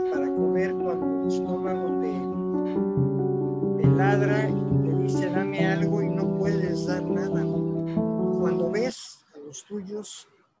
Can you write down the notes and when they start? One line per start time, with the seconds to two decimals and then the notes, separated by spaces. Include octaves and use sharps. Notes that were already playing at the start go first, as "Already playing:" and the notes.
Already playing: F#4
0.15 C#4
0.37 F#3
0.59 F#3
0.80 F#4
1.02 C#4
1.24 F#3
1.45 F#3
1.67 F#4
1.88 C#4
2.10 F#3
2.32 F#3
2.54 D4
2.76 G3
2.97 C#3
3.19 F#4
3.40 D4
3.63 G3
3.84 C#3
4.05 F#4
4.27 D4
4.49 G3
4.71 C#3
4.92 F#4
5.14 D4
5.36 G3
5.58 E3
5.80 E3
6.01 D4
6.22 G3
6.44 E3
6.66 E3
6.88 D4
7.10 G3
7.32 E3
7.53 E3
7.75 E4
7.97 A3
8.18 F#3
8.40 F#3
8.62 E4